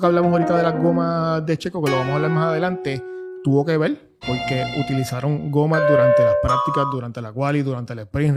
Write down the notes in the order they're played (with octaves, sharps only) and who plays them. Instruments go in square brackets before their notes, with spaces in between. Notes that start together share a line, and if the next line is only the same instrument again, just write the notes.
[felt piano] F4
F5
D#4
A#4
C4
[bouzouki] F#4 F#5 G#5
[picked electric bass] A#1 B2 [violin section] F5
[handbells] C5 G6 [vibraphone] D5 C6
[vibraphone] B5 [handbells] C#6 D#6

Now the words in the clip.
que hablamos ahorita de las gomas de Checo, que lo vamos a hablar más adelante, tuvo que ver porque utilizaron gomas durante las prácticas, durante la quali, durante el sprint